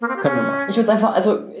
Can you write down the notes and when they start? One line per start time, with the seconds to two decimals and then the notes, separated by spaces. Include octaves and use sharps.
0.01 A#3
0.08 C4
0.16 G4
0.24 C#4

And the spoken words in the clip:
Können wir mal. Ich würde es einfach, also